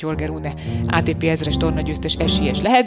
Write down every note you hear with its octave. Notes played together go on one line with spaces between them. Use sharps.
D#2
G1 E2 A#2
F#1 C#2 C4
D2 G2 D3 F#3 G3